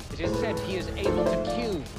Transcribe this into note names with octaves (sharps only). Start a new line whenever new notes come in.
A2 G#3 C5
B4
A4
B4
G#2 F3 A3 A4 C5
D5
C5 E5
D5 F5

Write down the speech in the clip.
It is said he is able to cue.